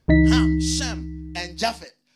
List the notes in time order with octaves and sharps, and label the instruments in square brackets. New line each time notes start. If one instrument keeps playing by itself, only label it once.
[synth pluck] C#2 E3 D#4 B6